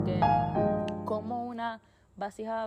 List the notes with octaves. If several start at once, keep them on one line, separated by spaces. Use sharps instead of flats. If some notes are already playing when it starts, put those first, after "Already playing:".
Already playing: A#1 G#2 D#3
F5 G#5
G2 F3 G#3 D#5 G5